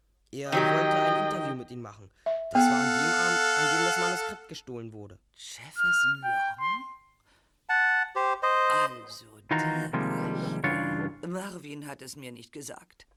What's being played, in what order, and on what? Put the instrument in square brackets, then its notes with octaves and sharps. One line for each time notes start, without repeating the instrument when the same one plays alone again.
[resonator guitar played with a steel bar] D#3 F#3 G4 [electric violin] D#5 G5
[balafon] E5
[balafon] B3 [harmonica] A4 F5 F#5
[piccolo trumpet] F6
G5
C6
[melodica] F#5 A5
G4 C5
C5 D#5
[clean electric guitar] D#3 E3 D#4 F4 F#4 A#5
C3 D#3 F3 G3 G#3 A#3
G2 C#3 E3 D4 F4 C#5